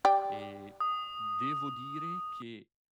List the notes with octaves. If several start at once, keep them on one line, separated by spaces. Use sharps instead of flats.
G4 D5 G5
D#6